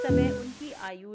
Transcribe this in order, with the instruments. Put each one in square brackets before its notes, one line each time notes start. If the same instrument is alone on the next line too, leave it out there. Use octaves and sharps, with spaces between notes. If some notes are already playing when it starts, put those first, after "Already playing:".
Already playing: [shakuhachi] B4
[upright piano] E1 E2 C#3 G#3 B3